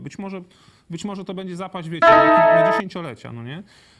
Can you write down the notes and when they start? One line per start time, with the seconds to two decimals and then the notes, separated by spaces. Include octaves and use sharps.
2.02 E4
2.07 A4
2.12 D#4